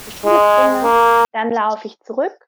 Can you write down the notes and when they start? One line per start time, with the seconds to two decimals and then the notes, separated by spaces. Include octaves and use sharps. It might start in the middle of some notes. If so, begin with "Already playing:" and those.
0.25 G#3
0.84 A#3